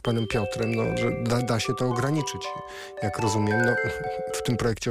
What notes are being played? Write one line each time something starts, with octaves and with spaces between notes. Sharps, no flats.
G4 G7
G7
C5 F#5 E7
G4 E7
D7
C5 F#5 D7
C7
G4
B4 F#5
G4 D6
B4 F#5 C6
G4 B5
D5 F#5 C6
G4
D5 F#5
A5
A4 B5
C5 F#5 G6
F#6
G6
A4 C7
C5 F#5
A4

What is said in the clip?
panem Piotrem, no, że da, da się to ograniczyć, jak rozumiem. No, w tym projekcie